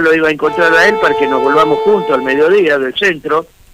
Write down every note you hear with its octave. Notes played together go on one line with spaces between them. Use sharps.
A#3 A4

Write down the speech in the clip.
lo iba a encontrar a él para que nos volvamos juntos al mediodía del centro.